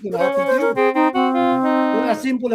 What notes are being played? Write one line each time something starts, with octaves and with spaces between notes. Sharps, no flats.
A#4
C#4 C5
C#4 C#5
C5
C#4
A#4
C4 G#4
C4 D#4
C4 F#4
F4
D#4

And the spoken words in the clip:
gonna happen to you. Mhm. So as simple